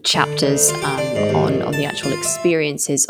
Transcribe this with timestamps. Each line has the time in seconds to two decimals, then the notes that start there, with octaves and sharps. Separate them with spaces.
0.14 D3
0.43 D2
0.68 F4
0.82 G4
0.97 D4
1.16 G#2
1.29 D#2
1.47 A#1
1.73 A5
2.03 F4
2.25 E5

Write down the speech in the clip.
chapters um, on on the actual experiences